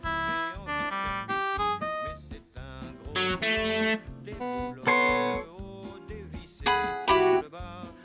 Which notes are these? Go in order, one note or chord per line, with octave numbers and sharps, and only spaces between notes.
E4
D4
G3
G4
G#4
D#5
F#3
A3
B3
B3 A4 C#5 C6
G#4 F#5 B5
E4 F#4 G4 B5